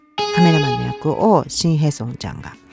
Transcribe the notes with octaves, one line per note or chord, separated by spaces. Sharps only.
G#4